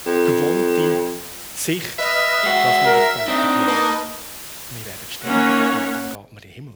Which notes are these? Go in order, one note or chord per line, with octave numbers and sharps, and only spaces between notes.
F2
B4 D#5 E5 F6
G#3 F#4 C7
A#4
C4 D4 D#4 D7
A#3 B4 D#5 A5
D#3 A#3 C#4 C#5 F#5